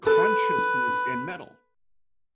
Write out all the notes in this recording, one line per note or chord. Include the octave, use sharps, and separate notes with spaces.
A4 B4